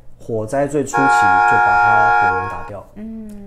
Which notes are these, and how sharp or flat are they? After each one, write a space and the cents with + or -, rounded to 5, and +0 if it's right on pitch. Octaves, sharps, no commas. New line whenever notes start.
F#4 -35 A#4 +0 G#5 +0